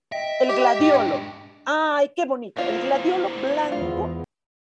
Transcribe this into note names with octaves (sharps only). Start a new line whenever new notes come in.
D#5 E5 G5
G4
G#2 D4
E2 A#3 B3 F4 C5
E2 G#3 F4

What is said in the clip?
el gladiolo. Ay, qué bonito. El gladiolo blanco